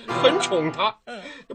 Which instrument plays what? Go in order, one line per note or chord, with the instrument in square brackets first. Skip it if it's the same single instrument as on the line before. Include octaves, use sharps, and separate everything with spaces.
[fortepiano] B2 E3 F4 G4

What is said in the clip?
很宠她。